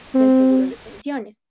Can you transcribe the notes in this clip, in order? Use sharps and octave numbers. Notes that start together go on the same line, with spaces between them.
C4